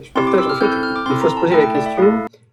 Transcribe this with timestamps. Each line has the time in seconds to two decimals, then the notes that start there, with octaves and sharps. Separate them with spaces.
0.15 C4 E4 G4 C6
0.27 D6
0.38 E6
0.49 F6
0.60 C4 E4 A4 G6
0.72 G6
0.83 F6
0.96 D6
1.06 C4 E4 A4 C6
1.22 A#5
1.37 A5
1.52 A3 E4 A4 G5
1.63 G5
1.75 D5
1.86 E5
1.98 A3 E4 A4 F5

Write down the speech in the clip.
Je partage. En fait, il faut se poser la question